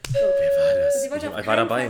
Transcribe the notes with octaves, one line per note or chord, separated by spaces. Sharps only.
C#5